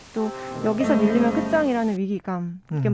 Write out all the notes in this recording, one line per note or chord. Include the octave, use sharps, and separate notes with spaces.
C3 C4
B2 D#3 A3
G1 F#2 C#3 F3 G3 A3 D#5